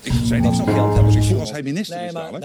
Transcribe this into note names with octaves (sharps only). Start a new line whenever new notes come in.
A#2
F2
G#2
G#2